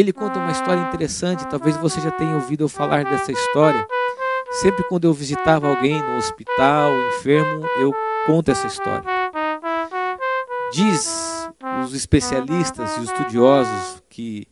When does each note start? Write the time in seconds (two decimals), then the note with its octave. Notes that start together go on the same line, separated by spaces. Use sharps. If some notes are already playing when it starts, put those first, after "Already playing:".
0.18 C4
1.33 C4
1.61 E4
1.90 F#4
2.76 G4
3.04 G4
3.34 B4
3.62 A4
3.91 B4
4.20 C5
4.48 B4
5.33 F#4
5.63 F#4
5.92 A4
6.49 B4
6.77 B4
7.34 C5
7.63 B4
7.92 A4
8.49 G4
8.78 G4
9.06 F#4
9.35 D#4
9.64 E4
9.92 F#4
10.21 C5
10.50 B4
10.78 A4
11.07 E4
11.63 C4
12.21 B3
12.49 C4
12.78 D#4
13.07 F#4
13.36 F#4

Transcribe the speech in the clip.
ele conta uma história interessante, talvez você já tenha ouvido eu falar dessa história. Sempre quando eu visitava alguém no hospital, enfermo, eu conto essa história. Diz os especialistas e os estudiosos que,